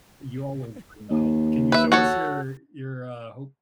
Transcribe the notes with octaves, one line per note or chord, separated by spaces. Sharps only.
D#2
B4 E5
F#4 A4 C#5